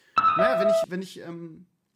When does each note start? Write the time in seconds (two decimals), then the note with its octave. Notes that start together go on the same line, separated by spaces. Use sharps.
0.18 E6
0.28 D#6
0.39 E5